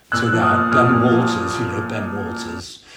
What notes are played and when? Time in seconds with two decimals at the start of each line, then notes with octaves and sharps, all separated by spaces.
0.12 A#2 E6 F#6
0.33 F3
0.42 D#6 F6
0.51 A#2
0.72 A#2 D#6 F6
0.92 A#2
1.12 F3